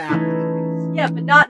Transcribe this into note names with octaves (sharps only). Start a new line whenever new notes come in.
E3 A3 C#4 D#4 E4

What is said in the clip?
after the ace. Yeah, but not